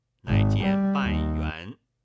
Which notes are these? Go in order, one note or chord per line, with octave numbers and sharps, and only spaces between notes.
G#1
G3
D#2